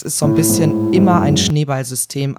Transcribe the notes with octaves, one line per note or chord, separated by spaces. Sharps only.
A2 E4
G#2
G#2
F#2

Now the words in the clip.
ist so ein bisschen immer ein Schneeballsystem.